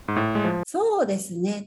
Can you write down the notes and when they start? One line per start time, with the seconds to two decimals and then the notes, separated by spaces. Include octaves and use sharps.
0.08 G#2
0.16 A2
0.35 G#3
0.44 F3